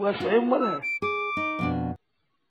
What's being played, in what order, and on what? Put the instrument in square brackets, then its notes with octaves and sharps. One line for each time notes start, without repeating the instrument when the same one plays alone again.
[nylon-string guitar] F4 F#4
[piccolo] E6
D7
[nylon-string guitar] G#4 [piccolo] D6
[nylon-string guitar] D#4
F2 B2 D4